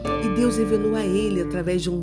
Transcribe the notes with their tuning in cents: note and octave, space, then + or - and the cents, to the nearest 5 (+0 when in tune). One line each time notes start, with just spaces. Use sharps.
D3 +10 D5 +0